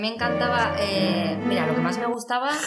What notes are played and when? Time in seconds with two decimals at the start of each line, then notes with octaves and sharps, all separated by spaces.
0.20 F2 D#3 C#5 D5
0.92 G#2 D#3 E3 G3
1.39 A#3 B3 A4